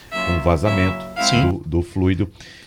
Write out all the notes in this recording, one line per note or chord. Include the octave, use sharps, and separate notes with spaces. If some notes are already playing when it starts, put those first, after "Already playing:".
F#3 A#3 C#4 F4 E5
C#3 F#3 A#3 C#4 E4 E5
G#3 C4 E4 F5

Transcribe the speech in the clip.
com vazamento do, do, fluido.